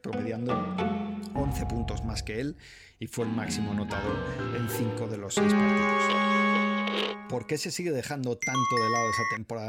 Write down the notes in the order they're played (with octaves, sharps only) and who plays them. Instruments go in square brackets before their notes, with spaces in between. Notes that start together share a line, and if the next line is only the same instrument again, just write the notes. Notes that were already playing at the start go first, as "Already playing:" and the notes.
[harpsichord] B3
[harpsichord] A2 D#3 [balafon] F#3 D6
[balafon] G#3 [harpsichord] A3 F#4 A4
[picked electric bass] F#1 C2 [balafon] C4
[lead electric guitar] F#2 [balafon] B3 D#4
[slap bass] F2 D#3 [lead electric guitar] G#3 [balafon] A#3
[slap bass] B1 F2 F#3 [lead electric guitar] G#4 A5 [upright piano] A#5 F6 G6
[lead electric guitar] C3 [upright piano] A#3 B3 D4 [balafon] A4 C6 D6
[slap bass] A2 C4 [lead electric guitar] D4 F4 [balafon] G4 [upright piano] E6 G6
[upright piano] F#4 B4 [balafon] G4 A#4 A5
[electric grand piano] G#3 G4 [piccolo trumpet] C#5
[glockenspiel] C7
C#6
A#6
C7
B6